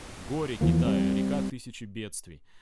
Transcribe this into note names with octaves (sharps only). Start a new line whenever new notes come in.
E2 E3 F3 A#3
G3 C4